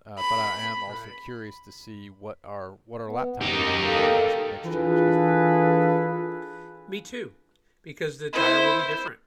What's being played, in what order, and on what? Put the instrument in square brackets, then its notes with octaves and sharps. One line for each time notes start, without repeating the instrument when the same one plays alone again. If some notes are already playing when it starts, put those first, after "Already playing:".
[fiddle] B5
[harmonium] B3
[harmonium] F#2 [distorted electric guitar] D#4 G4
[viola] A4 A#4 [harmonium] F5 G5
[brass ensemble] E3 D4 F4 G#4 A4 B4
[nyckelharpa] E4 C5